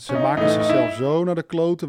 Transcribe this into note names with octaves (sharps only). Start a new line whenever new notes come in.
C#4
D#4
A2 E3 A3 D#4
D#4
E4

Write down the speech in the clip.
ze maken zichzelf zo naar de kloten.